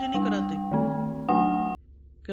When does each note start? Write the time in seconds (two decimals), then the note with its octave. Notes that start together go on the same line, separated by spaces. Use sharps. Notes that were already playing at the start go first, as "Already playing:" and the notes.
Already playing: G5
0.14 G3 D4
0.72 D#3 A3 C4
1.29 F#3 A3 D4 F#5